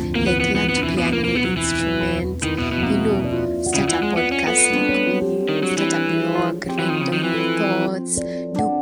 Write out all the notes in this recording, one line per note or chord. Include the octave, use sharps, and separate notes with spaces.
A#3
B3
B3
B3
B3
E3
B2
A#3
A#3
B3
F#3
E3
D#3
B2
B2
C#3
E3
G#3
B3
C#4
B3
D#3
F#3
E3
E3
D#3
C#3
D#3
E3